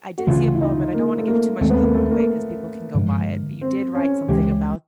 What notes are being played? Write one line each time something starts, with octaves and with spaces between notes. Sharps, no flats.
F#4
D2 C#3 E3 A3 F4
E4
D#4
A#3
A3
A#3
D#2 D#3 G#3 A3 C4
B3
A#3
A3
A#3
G2 D3 F3 G#3
C4
C#4
C#2 C#3 E3 G#3 G4